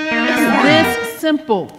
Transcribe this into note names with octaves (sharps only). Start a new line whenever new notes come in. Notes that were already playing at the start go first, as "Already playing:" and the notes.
Already playing: D#4
A#3
B3
A#3
C#4
B3 G4
A#4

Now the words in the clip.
It's this you? simple.